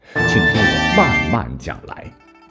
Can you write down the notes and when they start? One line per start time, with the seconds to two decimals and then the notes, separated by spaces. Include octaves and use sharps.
0.16 E2 A#2 D3 A5 A6
0.54 D#2 C4 G4 A5
0.93 C7